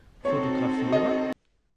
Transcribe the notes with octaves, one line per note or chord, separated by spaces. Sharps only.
C4 D#4 F#4 A4 C#5
D#5